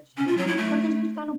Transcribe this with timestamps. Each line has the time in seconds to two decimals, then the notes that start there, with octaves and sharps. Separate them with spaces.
0.17 C#4
0.27 F4
0.37 F#3
0.47 E4
0.58 A3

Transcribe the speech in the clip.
dia. Só que a gente está no